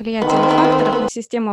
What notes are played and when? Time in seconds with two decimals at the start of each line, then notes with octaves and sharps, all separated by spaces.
0.22 D#3 B3
0.30 C4
0.36 B3
0.43 C4
0.51 B3
0.58 C4
0.64 B3
0.72 C4
0.79 B3
0.86 C4
0.93 B3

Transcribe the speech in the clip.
влиятельных факторов на систему